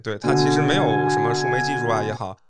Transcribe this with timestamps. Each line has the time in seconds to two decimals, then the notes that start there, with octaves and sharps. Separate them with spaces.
0.23 B2 D3 G#5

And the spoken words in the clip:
对它其实没有什么数媒技术啊也好，